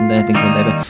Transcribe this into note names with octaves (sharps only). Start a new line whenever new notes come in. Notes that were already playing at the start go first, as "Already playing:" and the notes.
Already playing: F4
D#3 G3 A#3 D#4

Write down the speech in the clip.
Und er hat gefunden, eben,